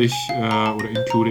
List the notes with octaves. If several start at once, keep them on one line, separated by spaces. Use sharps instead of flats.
G#5
F5
A#5
A5
A#6
C5
A#5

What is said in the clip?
ich äh, oder include